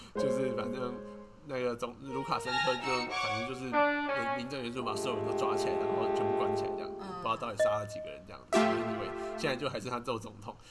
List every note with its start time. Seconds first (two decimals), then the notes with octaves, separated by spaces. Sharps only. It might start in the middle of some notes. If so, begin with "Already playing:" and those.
0.15 G#3 C5 C#5
2.07 A#4
2.48 G#5 A5 F6 A#6
2.81 D#4 F#4 E6 C#7
3.10 C#5 F#5 C#6 D6
3.73 D4
4.08 C#4
4.77 G2 G#3 A3 F4 G4
7.60 D#5
8.53 A3 F4 G4 E5